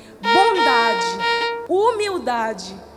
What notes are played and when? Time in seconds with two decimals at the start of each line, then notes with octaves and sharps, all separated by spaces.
0.24 A#4
0.56 A#4
1.20 A#4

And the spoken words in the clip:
bondade, humildade,